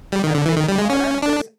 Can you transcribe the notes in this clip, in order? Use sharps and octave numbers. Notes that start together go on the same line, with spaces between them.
G3
D#3
D3
E3
D#3
G3
G#3
C#4
D4